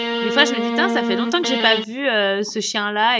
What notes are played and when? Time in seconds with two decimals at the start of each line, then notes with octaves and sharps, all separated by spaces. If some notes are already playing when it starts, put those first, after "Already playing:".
Already playing: A#3
1.44 A#3
1.60 A3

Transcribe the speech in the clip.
des fois, je me dis, ça fait longtemps que j'ai pas vu euh, ce chien-là,